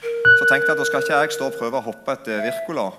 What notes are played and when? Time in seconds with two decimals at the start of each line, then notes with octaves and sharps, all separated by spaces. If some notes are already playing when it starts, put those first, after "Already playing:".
0.03 A#4
0.25 F#6
2.38 E5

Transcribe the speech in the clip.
Så tenkte jeg at da skal ikke jeg stå og prøve å hoppe etter Wirkola.